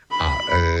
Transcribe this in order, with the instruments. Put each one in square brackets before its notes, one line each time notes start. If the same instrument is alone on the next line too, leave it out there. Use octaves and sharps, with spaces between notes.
[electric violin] B5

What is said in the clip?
a e,